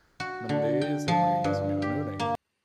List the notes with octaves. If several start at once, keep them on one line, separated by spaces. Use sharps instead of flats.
F#4
D3
G5
F3
G2
G4
A#3